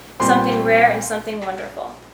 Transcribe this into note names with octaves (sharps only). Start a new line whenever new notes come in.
A#2 G3 C4 C6